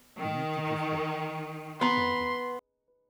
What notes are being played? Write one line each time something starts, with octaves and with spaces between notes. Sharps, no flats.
D#3
B3 A#5 C6